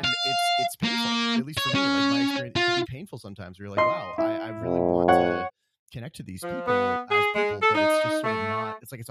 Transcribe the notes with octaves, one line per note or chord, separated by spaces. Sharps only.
F5
A#3
C#5
C#4
F4
D#5 C6
E4
F2
C#5 F#5
F3
B3
G#4
G#3
A4
D#4
A3